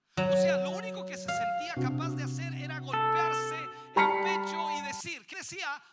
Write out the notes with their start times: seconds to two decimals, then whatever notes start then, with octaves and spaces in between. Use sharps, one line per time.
0.17 F#3
1.28 F5
1.76 C3 D4 F#4
2.93 A4
3.96 G3 A5 B5 F6 B6 C#7